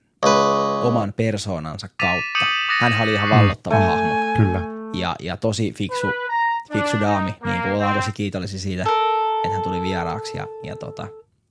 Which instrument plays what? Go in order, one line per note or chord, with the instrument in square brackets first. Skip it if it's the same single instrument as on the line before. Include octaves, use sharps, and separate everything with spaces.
[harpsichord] C#2 B4
[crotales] D6 A6 B6 D#7 F7
D6 D#6 G6 C#7 D#7 F#7
D6 D#6 F#6 A6 A#6 C#7
C#6 F#6 C7
[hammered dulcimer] A3 [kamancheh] G#5
[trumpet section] B4
A#5
D4
D#4
A#3
C4
[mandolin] A4 A#4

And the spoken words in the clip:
oman persoonansa kautta. Hän oli ihan vallottava mm, hahmo Kyllä. Ja, ja tosi fiksu, fiksu daami, niin kuin ollaan tosi kiitollisia siitä, että hän tuli vieraaksi ja, ja tota,